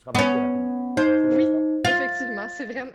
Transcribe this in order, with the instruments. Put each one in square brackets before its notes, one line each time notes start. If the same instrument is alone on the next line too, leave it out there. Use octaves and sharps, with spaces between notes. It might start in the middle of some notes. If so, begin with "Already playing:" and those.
[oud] B3 C#4
[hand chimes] D#4 [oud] C5
[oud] F4 [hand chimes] A6